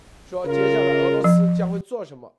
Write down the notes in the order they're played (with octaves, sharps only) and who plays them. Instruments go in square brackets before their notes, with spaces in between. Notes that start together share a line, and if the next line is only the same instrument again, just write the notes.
[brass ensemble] C#3 F4 A#4
[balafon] F3